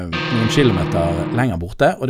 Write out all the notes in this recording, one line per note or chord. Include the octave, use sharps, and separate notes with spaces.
D#3 F3